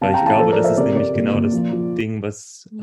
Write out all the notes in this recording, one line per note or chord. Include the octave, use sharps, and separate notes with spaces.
C3 F5 A5
G5 A#5
E3
F5 A5
F3 A4 C5
A#4 D5
F3
C5 E5
C3 A#4 D5
C3 A#4 D5
A#2
A#2
F3
F3